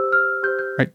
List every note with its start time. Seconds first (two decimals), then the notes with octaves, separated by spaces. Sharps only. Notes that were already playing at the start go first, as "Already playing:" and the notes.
Already playing: G4 C5 E6
0.12 F6
0.43 G4 C5 G6
0.59 G6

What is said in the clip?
Right?